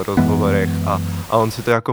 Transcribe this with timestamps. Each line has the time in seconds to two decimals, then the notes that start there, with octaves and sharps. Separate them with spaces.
0.17 F#2 E3 G#3 B3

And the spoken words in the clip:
rozhovorech a, a on si to jako